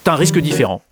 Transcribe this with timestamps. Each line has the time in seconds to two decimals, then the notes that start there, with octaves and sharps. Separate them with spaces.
0.21 D#3 F3 G3
0.41 D3 E3
0.50 A#3 C#4 F#4